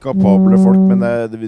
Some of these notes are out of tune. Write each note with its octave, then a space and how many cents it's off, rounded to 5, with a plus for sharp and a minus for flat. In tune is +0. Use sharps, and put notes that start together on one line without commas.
F#3 +45